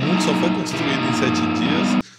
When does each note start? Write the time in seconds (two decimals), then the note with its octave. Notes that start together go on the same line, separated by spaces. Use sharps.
0.01 F#3 A#3 D#4 E4
0.72 B2 E3 A#3 E4 G4
0.86 F3 A#3 D#4
1.64 G3 B3 C#4 D#4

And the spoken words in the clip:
mundo só foi construído em sete dias